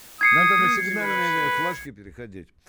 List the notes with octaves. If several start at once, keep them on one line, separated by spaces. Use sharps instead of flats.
D#6 G#6 C7 C#7
B4